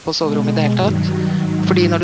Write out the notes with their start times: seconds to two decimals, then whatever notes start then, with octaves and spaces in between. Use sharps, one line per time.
0.19 B2 G#3
0.75 G2 D#3 F#3
1.33 G#2 D#3 F#3